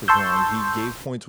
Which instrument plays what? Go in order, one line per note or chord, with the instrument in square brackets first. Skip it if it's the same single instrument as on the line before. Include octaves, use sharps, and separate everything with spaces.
[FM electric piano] A5 C6 C#6 E6 G6